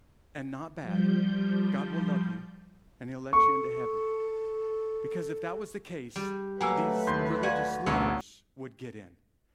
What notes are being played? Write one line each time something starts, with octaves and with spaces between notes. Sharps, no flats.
F3 G3 G6
A4 C#6
G3
F#3 A3 A#3 B4 G5 G#5 E6
D#2 C6 G6
F#4 D5 F5 F#5 G#5
A1 D2 B2 B3 D#4 A#4 C#5